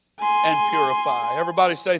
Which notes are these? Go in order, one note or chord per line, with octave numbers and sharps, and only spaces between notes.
G#5 C6